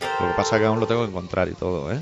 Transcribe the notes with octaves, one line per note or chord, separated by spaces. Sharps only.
G4 A4 A#4 C5